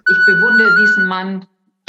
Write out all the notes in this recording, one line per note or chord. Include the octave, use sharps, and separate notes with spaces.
F#6
F6
F#6